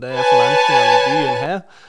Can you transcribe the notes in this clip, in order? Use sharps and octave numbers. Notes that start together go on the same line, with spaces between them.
B4 C#5 G#5 A5